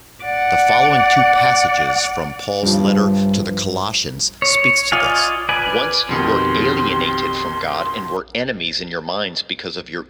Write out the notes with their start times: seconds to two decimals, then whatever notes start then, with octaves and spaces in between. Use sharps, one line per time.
0.23 D5 F#5
2.63 G2 F3
4.42 C#5
4.92 F4 D5 D#5 F5 G#5
5.49 B4 D5 G#5
6.09 F2 B2 D#3 C4 G4 C6